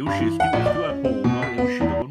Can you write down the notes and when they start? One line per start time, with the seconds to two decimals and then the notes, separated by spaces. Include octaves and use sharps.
0.06 G2
0.19 E3
0.40 F#5
0.53 A#1
0.66 D5
0.90 C#4
1.05 C4
1.24 B2
1.42 B6
1.58 B3
1.80 E2